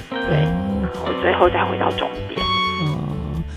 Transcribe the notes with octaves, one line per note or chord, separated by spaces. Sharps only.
A#3 C4 A#4 G5
B2
F#3 C4 D5
F#3 C#6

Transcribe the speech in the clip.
对，然后最后再回到终点。哦，